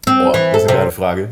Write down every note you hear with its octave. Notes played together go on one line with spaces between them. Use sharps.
C4
E3
A4
C3